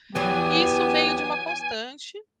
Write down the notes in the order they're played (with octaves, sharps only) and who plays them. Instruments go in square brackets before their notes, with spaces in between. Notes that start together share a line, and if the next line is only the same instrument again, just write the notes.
[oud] E2 E3 F#3 [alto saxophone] B3 [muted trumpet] G4 [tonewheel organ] G#5